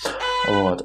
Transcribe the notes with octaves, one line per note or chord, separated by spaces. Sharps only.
B4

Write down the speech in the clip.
Вот.